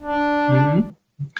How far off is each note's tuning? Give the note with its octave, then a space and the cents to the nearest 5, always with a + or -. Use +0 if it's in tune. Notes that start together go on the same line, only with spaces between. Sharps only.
D4 -5